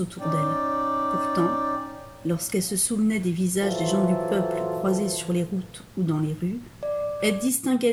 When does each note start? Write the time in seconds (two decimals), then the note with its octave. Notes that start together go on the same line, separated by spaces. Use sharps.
0.20 C#4 D#4 D5 G5
3.61 E3 F#3 F4 A4 C5
6.83 D5